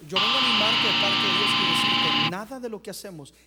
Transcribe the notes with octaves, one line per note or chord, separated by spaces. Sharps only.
A#2 D3